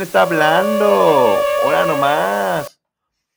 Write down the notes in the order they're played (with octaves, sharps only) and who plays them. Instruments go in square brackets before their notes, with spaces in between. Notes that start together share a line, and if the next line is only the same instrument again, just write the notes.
[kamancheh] C#5 D5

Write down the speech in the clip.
está hablando. Ahora nomás.